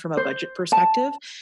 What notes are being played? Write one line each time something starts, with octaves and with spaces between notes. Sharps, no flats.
C5
A5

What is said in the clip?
from a budget perspective,